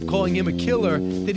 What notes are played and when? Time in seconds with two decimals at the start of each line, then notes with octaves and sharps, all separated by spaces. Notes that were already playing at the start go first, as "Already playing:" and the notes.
Already playing: E2
0.26 F2
0.75 F#2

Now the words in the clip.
calling him a killer, that